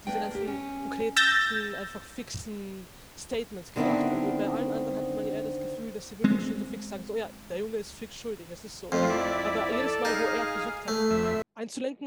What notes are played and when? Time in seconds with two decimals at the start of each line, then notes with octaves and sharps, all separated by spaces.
0.07 A#3 D4 B4 G5
0.31 G4 A#4
0.47 C#4
1.16 E6 G6 A6 A#6
3.76 D3 D#3 B3 C4 D4 E4
6.24 G#3 C4
8.92 F2 F3 A3 F4
9.10 E4 D5
9.72 A4 D5
10.05 D#4 G#4 F5
10.88 A3
11.11 F2 E5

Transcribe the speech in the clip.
diese ganzen konkreten, einfach fixen Statements gebracht. Also bei allen anderen hatte man ja eher das Gefühl, dass sie wirklich schon so fix sagen, so ja, der Junge ist fix schuldig, es ist so. Aber jedes Mal, wo er versucht hat, einzulenken